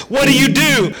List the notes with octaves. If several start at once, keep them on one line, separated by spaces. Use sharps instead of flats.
D#3 E3 G#3 C4 C#4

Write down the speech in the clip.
What do you do?